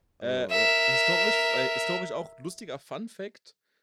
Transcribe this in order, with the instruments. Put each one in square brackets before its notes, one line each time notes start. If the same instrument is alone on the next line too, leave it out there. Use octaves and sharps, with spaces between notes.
[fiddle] A#4 E5